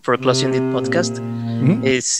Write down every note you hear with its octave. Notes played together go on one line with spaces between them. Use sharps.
C3
A#2
A#2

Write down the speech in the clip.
for closing the podcast mm-hmm. is